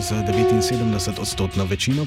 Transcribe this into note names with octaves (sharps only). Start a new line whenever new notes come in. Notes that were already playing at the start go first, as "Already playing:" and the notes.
Already playing: F4
F#4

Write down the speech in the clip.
z 79 odstotno večino